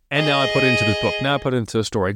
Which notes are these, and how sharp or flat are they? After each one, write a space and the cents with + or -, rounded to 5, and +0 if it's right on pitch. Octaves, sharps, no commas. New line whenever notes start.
G#4 +0 D#5 +0